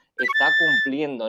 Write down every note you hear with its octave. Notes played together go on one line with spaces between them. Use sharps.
G6
B6
C#6
A6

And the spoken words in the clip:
está cumpliendo.